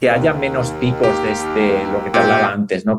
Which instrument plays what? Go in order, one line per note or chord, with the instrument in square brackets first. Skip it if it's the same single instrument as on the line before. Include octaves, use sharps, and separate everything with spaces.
[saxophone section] D#2
[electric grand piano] G4
[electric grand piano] A#2 [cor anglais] G4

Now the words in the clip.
que haya menos picos desde lo que te hablaba antes, ¿no?